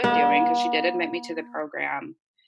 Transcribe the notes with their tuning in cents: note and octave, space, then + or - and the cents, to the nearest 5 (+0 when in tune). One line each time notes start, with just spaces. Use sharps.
B3 -45